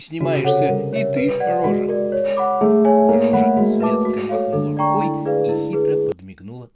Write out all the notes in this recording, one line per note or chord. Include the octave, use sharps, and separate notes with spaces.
C#3 F#4
C3
A4 C#5 F#5
G3 A#4
C#5 E5
B4
D5 F#5
G#3 F#4
A#4 D5
C#5
F#5 B5 D6
A3 G#4
C#5 E5 G#5
A#3 C#5
A3 F#5 B5
G#3 F#4
B4 E5 A5 D6
F#4
A4 C#5 F5
D3 A4
D5 G5 A#5 C#6
E4
G#4 B4 D5 F5
E4
G#4 B4